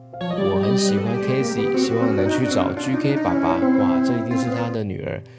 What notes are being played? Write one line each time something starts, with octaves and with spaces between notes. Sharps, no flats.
F3 C#5
D#5
G3 D5
D#5
D5
D#5
B4
A4
G#4
G4
G#3
A#3
B3 G4
C4 F#4
B3
C4
C#4
D4
D#4
D4
C4
C#4
D4 F4
D4 D#4
D#4
C#4 E4
C4
C4 F4
B3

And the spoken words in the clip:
我很喜欢 Casey，希望能去找 GK 爸爸。哇，这一定是他的女儿，